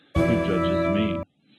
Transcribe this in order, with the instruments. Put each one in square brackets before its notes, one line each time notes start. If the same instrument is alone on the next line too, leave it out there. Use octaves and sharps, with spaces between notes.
[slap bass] F2 B2 E3 [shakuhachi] E4 [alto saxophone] D5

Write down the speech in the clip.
who judges me.